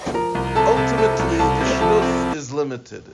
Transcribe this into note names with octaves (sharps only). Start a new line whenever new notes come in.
F3 A#4 A#5
C2
C3 A4 A5
C3 A4 A5
C3 A4 A5
C2
C2 A4 A5
C3
F3 A4 A5
C4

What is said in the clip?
ultimately the shtus is limited.